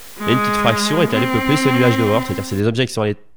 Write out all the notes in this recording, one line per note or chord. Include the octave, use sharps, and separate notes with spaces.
G#3
C4